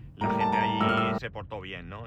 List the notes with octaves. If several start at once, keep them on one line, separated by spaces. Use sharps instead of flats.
A2 G3 A#3 A#5
A5
A#5
A5
A2 G3 A#3 E6
F6
E6